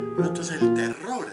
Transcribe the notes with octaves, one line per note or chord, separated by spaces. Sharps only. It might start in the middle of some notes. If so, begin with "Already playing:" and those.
Already playing: A#2 G4 G#4
F3
A#2 F4